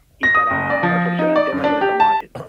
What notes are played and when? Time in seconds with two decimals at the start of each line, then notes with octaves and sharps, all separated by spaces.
0.23 A#6
0.35 D#6
0.51 F#1
0.70 D5
0.83 F3
1.19 D#4
1.36 D5
1.52 F#2
1.64 D4
1.81 G4
2.00 A5